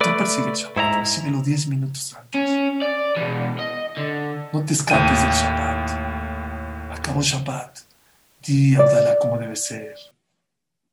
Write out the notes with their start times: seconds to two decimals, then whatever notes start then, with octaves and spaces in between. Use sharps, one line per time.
0.01 A3 B4 D5
0.76 G#2 E4 C5 A#5
2.35 C#4
2.82 D5
3.16 B2 E3
3.59 D#5
3.98 D3
4.90 D#2 A2 G5 D#7
8.79 D5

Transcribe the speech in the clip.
tú persigue el Shabbat, recíbelo diez minutos antes. No te escapes del Shabbat. Acabó Shabbat. Di Abdalá como debe ser.